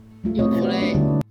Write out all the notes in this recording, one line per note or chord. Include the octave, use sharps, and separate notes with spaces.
G3 A3 F4
B2 C4 C#5 D#5
F#4 G4 B4 D5
D4 F#4
D3 G3 C#4 E4 G4